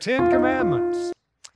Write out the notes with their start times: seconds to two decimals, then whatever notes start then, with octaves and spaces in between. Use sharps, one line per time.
0.19 F4
0.32 D#4
0.60 F4